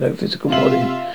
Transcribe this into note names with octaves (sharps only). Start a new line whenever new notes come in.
C3 F4 E5 F#7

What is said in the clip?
no physical body.